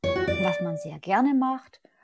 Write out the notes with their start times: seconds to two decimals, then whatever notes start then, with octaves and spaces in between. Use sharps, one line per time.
0.04 C#5
0.15 F#4
0.27 D5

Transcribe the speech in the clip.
was man sehr gerne macht